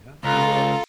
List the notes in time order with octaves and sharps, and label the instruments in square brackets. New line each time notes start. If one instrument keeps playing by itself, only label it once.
[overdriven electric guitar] C#2 [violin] F4 A4 [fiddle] A#5